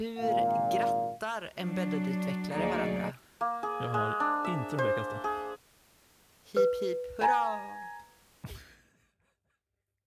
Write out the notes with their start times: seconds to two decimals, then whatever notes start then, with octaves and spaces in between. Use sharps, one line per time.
0.19 G#1 A#2 F5
1.55 F#3 D4
2.52 D2 F#3 A#3 D#4 G#4 D5
3.41 A#3
3.63 G#4
3.94 G#3
4.20 D4
4.45 E5
4.78 C5
5.24 G#4
6.57 B4
7.21 G#5 A#5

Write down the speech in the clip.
Hur grattar embedded-utvecklare varandra? Jag har inte den blekaste. Hip hip hurra!